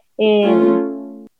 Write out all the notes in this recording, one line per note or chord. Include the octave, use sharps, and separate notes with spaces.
A3 C#4 F4